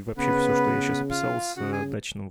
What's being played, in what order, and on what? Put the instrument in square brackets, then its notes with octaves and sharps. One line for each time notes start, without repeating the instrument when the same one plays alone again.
[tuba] C#3 [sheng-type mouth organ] B3 B4
[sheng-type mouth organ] F4 F5
[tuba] C#3 [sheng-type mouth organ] F#4 F#5
[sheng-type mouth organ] G#4 G#5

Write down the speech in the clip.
вообще все, что я сейчас описал с дачным